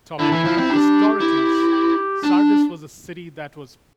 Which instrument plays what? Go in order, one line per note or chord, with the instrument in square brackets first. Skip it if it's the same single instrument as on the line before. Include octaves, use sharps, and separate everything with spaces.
[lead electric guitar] D3 [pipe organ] E4
[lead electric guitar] E3
F3
C4
[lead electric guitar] D4 [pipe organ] G4
[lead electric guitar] E4
[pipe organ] G4
[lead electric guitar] D4